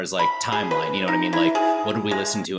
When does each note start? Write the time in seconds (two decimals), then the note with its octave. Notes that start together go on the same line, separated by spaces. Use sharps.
0.19 B5
0.52 G#4
0.71 B4
1.08 D#4
1.33 E4
1.55 G#4
2.11 G#3